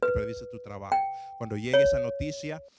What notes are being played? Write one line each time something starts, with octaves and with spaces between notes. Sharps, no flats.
B4
G5
C#5